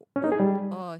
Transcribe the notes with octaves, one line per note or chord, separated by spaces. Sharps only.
C#4
D#4
G#4
G3